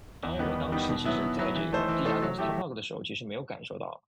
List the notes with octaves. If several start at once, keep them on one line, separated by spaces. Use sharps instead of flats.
E2
D#3 G3 B3 D#4
E2
D#3 G3 B3 D#4
B2
F#3 B3 E4
B2
F#3 B3 E4
E3
A3 D#4 A4 C5
E3
A3 D#4 A4 C5
F#3
A3 E4 G4